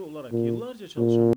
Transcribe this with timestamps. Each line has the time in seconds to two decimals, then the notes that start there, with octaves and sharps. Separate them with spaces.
0.32 A#2
0.98 A#2